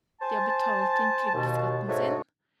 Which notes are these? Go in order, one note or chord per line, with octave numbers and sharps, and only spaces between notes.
C5 G#5 A5
D#2 B2
G#2 A3 F#4 C#5